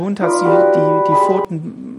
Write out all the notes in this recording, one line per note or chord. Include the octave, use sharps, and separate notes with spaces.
D#4 F4 B4 D5
F#4 G4 B4 D5
G#3 G4 B5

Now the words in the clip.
Hund hat die, die, die Pfoten